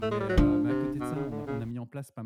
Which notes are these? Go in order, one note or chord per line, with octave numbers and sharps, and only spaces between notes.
A3
G#3
G3
F#3
F3 D4
C3
B2
C#3
D3
C#3